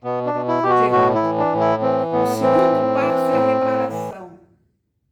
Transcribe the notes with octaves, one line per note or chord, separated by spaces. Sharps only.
B2 B3
D4
B2
E4
B2 G4
F#4
A2 F#4
E4
E3
D4
A2
E4
E3 C4
A2 B3
E3 C4
A2
E3
A2
A2
E3